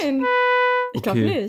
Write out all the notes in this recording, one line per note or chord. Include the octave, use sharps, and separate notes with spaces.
B4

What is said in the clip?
Nein. Ich glaube okay, nicht.